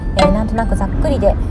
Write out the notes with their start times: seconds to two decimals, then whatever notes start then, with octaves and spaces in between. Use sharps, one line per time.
0.19 D4 F5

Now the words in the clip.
えー、なんとなくざっくりで、